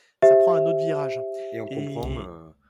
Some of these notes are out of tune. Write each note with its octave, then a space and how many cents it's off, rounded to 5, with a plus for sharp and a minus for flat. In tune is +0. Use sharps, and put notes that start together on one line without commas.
G4 +0 C5 +0 E5 +0